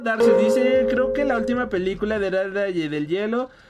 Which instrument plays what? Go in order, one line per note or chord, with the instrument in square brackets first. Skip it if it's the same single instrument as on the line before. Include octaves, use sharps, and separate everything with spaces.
[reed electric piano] A#3 G#4 C5 [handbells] A#4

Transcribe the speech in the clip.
Darcy dice, creo que la última película de Rada y del Hielo,